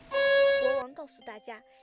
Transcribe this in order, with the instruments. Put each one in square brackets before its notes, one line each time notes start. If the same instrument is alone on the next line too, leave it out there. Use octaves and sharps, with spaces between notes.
[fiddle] C#5